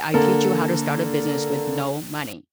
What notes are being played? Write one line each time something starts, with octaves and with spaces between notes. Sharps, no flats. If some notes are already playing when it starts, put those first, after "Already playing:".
D3 A#3 A4